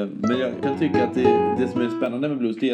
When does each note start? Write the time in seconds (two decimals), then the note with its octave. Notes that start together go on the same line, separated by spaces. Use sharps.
0.24 E5
0.33 F#2 C#5
0.53 E4
0.63 G#4
0.73 F#2
0.94 E4 G#4
1.15 F#2
1.24 G#4
1.35 F#2
1.56 B3
1.76 E4